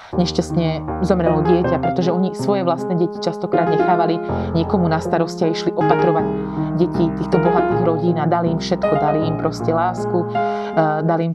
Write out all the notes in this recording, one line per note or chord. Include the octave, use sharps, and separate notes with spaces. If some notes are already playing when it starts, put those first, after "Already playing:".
D#2
D#3
D#2
F3 D#5
G#4
C3 C5
F5
G#3
C3
G#3
G#3
F3 F4
G#4
F4
G#3
F1
G#3
F3
G#3
D#3 G#4
A#4
G#4
C2
D#3
C2
F3 A#4
G#4
F4
A#2 G#4
F3
C2
G#3 D#5
F5
D#5
A#1
A#2
G#3
G#3 F5
G#3